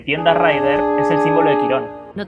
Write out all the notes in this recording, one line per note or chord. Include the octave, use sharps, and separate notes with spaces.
D4 G#4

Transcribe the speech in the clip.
Tienda Rider es el símbolo de Quirón. No